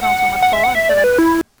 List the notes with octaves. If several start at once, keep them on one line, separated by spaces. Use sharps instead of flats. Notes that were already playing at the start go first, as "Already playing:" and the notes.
Already playing: F#5
F#5
E5
F#5
E5
D5
B4
E4